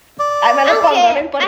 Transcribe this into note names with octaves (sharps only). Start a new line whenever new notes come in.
D5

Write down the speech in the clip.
ay, me lo aunque, pongo, no importa?